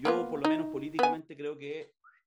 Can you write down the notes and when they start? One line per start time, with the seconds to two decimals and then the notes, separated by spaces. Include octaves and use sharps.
0.05 A#3 B3 F4
0.45 D#4
0.99 B3 G#5